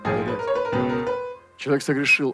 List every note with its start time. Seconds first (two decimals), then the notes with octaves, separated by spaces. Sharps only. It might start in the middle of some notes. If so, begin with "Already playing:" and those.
0.05 A#1 G#2 F3 G#4
0.28 B4
0.39 A#4
0.47 C#5
0.55 B4
0.65 A#4
0.72 C#2 B2 F#3 B4
0.89 A#4
1.07 B4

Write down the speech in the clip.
благодать. Человек согрешил,